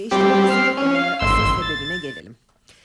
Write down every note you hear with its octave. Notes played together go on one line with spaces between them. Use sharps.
G3 C4 G4
C4 F6 C7
C#4
F5
G#1 C6 E6
A6